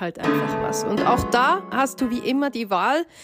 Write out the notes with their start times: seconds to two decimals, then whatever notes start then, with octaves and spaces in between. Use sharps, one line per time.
0.23 D3 G#3 A3 B3 C#4 D#4
0.97 F#3 G#3 C#4 F4 B4
1.99 G#3